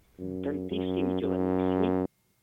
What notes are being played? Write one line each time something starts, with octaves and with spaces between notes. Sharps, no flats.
F#2
F#2
F#2